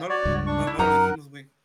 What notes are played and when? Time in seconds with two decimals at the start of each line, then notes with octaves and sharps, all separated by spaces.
0.10 F#4 C#5 D5
0.25 C#2 G2
0.47 D4 C#6
0.67 E4
0.79 F#2 D#4 A#4 F#5 A#5